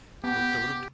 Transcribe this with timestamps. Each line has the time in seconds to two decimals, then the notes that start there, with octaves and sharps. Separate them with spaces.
0.24 B3 G4